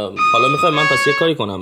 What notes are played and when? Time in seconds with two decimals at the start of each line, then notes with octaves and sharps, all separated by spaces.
0.19 D#6
0.75 C#5